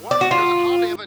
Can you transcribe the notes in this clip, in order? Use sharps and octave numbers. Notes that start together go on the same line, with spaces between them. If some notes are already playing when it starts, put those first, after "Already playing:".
D5
F#4
F4